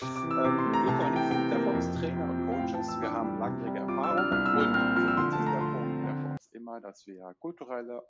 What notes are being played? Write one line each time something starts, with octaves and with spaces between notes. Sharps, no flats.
C3 D6
D6
E3
E6
C3 D6
C6
A3
A#5
C3 A5
A#5
E3
G5
C3 G5
A#3
F2
C3
C4
F3
F5
A2 G5
A5
E3
E6
D4 D6
G3
C3
G3
F4 D6
E6
D4
F6
C2 F6
E6
A#2
F6
C4 F6
F3 F6
E6
D3 C6
A5
A3
A#5
F4 C6
C4
D3